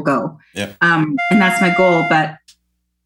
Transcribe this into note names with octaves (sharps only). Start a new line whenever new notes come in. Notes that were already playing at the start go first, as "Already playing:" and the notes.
F5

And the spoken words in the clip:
go. Yeah. Um, and that's my goal. But